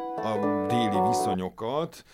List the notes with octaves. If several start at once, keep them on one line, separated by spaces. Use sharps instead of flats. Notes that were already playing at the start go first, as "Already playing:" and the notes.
Already playing: E4 B4 F#5
A3 A4
B4
D4 A4
B3
F#3
A3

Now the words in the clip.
a déli viszonyokat.